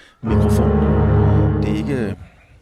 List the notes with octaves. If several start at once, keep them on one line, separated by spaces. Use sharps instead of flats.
D2 G#2 D#3